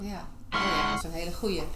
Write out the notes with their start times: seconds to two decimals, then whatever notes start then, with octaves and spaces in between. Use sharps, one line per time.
0.54 G#3 D4 E4 F#5 C6 C#6 F6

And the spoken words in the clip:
Ja. Oh ja, dat is een hele goeie.